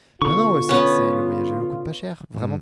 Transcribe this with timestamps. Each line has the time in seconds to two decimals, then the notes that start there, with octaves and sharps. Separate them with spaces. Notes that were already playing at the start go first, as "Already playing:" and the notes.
0.22 B2 D3 F4 C#6
0.69 B3 C#4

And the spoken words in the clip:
Non, non, ouais, c'est, c'est- le voyage vélo coûte pas cher, vraiment Mm.